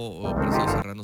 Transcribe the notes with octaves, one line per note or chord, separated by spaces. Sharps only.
B1 E2 G3
C#2 D#3 C4 A4
D#4 F4 G4 G#4 C5
G1 D#3 G3 A4 F5